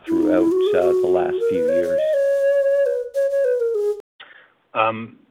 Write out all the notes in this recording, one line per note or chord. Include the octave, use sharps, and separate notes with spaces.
E4
D#4
E4
F#4
G#4
F#4
A#4
B4
C#5
C#5
D#5
C#5
B4
C#5
C#5
B4
A#4
G#4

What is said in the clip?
throughout uh, the last few years. Um